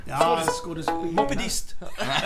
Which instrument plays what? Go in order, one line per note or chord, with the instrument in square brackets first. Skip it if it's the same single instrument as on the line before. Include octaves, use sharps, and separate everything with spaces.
[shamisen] E5
B4
E3
C#4